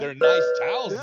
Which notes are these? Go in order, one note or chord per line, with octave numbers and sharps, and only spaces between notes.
B4 C#5 D#5